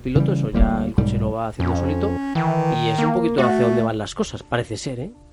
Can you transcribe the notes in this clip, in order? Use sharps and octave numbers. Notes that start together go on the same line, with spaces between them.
C#3 E3 G3
D2 G3 A#3
B1 G#2 G3
F2 C#4
D#3 E3
A#3
A3 F#4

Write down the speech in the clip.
piloto, eso ya el coche lo va haciendo solito. Y es un poquito hacia dónde van las cosas, parece ser, ¿eh?